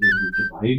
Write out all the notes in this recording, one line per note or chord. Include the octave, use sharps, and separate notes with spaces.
A6
F#6
G6
G6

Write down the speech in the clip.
irgendwie gemein